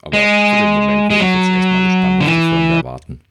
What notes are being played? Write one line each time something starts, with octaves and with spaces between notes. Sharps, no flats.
G#3
G#3
F#3
D3
E3